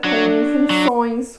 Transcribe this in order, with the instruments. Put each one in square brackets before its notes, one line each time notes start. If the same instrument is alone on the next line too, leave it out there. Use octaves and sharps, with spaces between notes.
[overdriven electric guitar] F#3 [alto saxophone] D4
[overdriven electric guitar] F#3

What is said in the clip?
com funções,